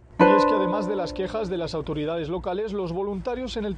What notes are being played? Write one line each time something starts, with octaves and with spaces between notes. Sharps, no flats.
D4 B4 C5